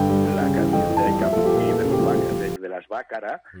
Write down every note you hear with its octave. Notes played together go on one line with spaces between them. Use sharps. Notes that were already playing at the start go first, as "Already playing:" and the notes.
Already playing: G2 D3 G5
G3
G3
C#3
E3
F2 G5
E3
A5
G3
F3 E5
F3 A4
G4
A#2 A4
E2 A4
C#3
G4
F3
F3
F3